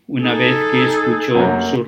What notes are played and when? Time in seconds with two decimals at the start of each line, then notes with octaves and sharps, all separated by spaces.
0.23 D#4 G#4 A4
1.35 F#2 F#3 A#3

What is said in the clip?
una vez que escuchó sus